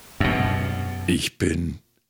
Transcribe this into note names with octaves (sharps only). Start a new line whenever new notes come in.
F#2 B2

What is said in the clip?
Ich bin